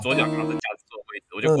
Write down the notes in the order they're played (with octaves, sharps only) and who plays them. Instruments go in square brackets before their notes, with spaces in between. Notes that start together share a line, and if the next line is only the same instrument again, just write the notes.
[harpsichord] D#3 [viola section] A#3 C#4 E4 A#4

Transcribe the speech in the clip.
左脚刚好是驾驶座的位置，我就嗯。